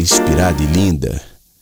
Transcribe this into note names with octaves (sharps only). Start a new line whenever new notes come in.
F#3 G3 A#3 D4 D#4 F4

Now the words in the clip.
inspirada e linda